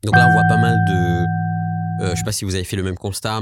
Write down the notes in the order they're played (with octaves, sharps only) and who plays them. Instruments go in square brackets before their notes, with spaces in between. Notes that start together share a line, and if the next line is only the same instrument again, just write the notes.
[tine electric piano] G#2 E3 F#5 G6